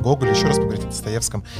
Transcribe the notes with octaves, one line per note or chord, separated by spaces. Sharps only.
A#2 F3 G#3 G4 A#4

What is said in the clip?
Гоголе, еще раз поговорить о Достоевском,